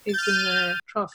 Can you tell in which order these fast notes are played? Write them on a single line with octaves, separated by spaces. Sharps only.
A6 G6 F6 D#7